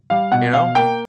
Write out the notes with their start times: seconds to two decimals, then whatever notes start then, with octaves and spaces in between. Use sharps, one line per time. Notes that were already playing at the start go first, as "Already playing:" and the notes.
0.10 G3 F5
0.32 B2 F#5
0.53 B2 F5
0.75 A#3 G5